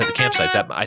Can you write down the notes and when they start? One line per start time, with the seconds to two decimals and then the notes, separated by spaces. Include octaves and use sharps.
0.03 A#4
0.19 G#4
0.36 F#4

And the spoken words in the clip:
at the campsites, that I